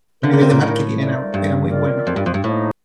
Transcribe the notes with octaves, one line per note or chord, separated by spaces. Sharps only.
D3 G3 A#3 D#4 A#4
D3
C3
A#2
A2
F3 A3 D#4 A#4 D5
G2
D#3 A#3 F4 A#4 D5
F2
G2
F2
G2
A2 F3 A#3 D#4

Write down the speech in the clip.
a nivel de marketing era, era muy bueno.